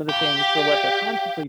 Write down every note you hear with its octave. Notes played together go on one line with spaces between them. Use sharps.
G4 F5
G5
F5
D5
F5
G5
F5